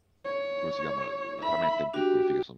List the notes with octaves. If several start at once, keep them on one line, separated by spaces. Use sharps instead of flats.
C#5
E5 B5
D4 F#4 G4